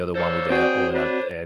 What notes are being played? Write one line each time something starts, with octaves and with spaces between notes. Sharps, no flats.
A#3 A4 C5 C#5
C4 F#4 G#4 D5 G5
D4 B4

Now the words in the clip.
other one with the other uh,